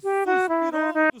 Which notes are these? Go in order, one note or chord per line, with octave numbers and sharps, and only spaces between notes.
G4
F#4
E4
D#4
D#4